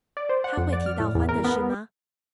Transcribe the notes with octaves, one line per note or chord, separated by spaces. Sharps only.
D5
C5
F#5
F2
D5
F6
A2
E2
A#4
B3
B3